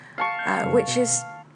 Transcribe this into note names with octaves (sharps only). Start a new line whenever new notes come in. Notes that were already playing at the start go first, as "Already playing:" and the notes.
F5 A5 C#6
G6
F#2 C#3 G3
B2